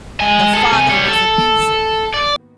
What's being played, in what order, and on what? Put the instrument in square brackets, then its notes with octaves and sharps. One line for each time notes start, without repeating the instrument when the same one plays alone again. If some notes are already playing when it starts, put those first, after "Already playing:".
[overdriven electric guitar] G#3 G#5
G#4 A4
C3 G#5
G3 C#5
A4
D5